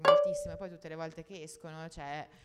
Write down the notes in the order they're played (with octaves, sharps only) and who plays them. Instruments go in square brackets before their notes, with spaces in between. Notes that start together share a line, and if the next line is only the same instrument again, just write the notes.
[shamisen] C#5 D5